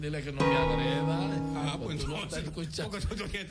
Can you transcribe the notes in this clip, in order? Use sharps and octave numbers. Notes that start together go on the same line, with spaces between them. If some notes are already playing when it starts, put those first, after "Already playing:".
D#3 C#4 A#4 B4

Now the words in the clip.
Dile que no me agreda. Ah, pues, tú no estás escuchando.